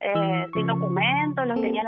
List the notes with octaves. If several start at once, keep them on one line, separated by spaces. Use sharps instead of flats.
E3 E6
C#3 F3 C#6
A#3 C4 A4